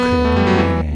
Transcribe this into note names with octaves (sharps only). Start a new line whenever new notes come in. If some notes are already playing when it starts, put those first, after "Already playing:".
Already playing: B3
A3
G3
F#3
E3